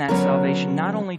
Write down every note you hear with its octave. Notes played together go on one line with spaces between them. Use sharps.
D3 F#3 B3 C#4 F#4 A#4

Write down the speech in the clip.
that salvation not only